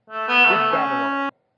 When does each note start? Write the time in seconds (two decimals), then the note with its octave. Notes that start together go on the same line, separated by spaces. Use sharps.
0.10 A3
0.28 B3
0.45 A3
0.72 C#4